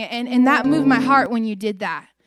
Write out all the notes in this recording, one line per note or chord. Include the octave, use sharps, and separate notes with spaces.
B3
G#2 D3 C4